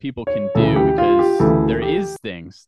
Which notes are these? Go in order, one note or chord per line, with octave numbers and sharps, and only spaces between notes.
C#5
D2 C#3 E3 A4
G4
F4
G4
D2 C#3 E3 A4
G4